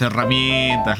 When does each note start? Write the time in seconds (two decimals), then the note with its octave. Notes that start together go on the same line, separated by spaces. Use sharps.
0.21 C2 C3 E3 A3 C4 C5
0.50 E5
0.70 A5
0.78 G5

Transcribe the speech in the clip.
herramientas,